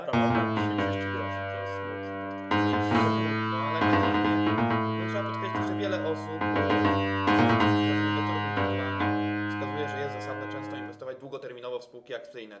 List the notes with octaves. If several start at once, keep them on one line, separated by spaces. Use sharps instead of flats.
A#2
A#2
A2
G#2
G2
G#2
G#2
A#2
A2
G#2
G2
G#2
G#2
G#2
A2
A#2
A2
G#2
G#2
G2
G#2
G2
G#2
A#2
A2
G#2
G2
G#2